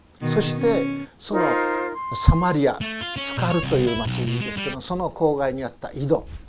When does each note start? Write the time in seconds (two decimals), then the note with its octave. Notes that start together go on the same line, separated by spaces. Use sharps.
0.22 B2 D#3
0.57 C#4
1.32 D#4 F4 A#4 C5
1.94 C6
2.81 A3
3.01 F4
3.17 C#4
3.38 B2
3.50 C#5
3.63 C2
3.87 E4
4.06 B1
4.26 B2
4.41 G#3
4.57 G3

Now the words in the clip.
そしてそのサマリアスカルという町ですけどその郊外にあった井戸